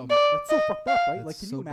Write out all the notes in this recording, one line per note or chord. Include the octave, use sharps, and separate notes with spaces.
D5
D#5
F5